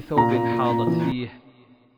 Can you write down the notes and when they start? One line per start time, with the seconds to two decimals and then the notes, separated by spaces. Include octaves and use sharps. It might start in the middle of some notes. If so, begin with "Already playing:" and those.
0.16 A#2 A#5
0.35 A#2
0.52 A#2
0.70 A#2
0.87 E3